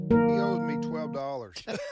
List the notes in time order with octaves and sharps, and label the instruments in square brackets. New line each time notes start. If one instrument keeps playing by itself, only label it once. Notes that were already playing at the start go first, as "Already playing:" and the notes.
Already playing: [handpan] D#3 F#3
A#3 A#4